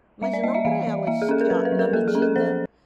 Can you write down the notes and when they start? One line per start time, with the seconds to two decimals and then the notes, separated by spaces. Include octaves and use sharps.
0.22 G3 E5
0.33 D5
0.43 A#3 D#5
0.55 E5
0.65 E3 F5
0.87 E3
1.07 A#3 E5
1.22 G#4
1.29 C#4 A4
1.41 A#4
1.50 F#3 B4
1.65 B4
1.72 F#3
1.79 A#4
1.93 A#3 A4
2.08 G#4
2.15 C#4
2.22 A4
2.36 F3 C5